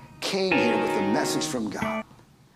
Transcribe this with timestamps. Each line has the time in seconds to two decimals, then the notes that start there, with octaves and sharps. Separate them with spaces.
0.52 D#3 F#4 A#4 B4 C#5 G#5 A5
1.82 A3 D5 E5